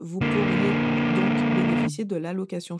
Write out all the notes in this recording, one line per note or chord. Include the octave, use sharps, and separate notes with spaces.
D3 A#3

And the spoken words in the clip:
vous pourriez donc bénéficier de l'allocation